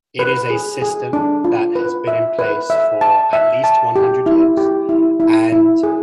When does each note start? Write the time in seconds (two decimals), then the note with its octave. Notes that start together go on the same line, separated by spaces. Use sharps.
0.19 B4
0.50 G#4
0.82 G#4
1.13 D4
1.44 F4
1.75 B4
2.08 E5
2.39 B4
2.70 E5
3.01 A5
3.33 E5
3.64 A5
3.96 G4
4.26 E4
4.57 G4
4.89 E4
5.20 E4
5.52 E4
5.83 G#4